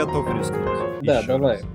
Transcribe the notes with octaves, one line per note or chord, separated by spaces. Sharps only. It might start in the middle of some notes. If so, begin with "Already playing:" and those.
Already playing: F2 D#3 F#3 C6
A#5
G#2 D#3 F#3 C5
A#4
G#4
C5
F3 C#5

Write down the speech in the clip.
готов рискнуть. Да, Еще давай, раз.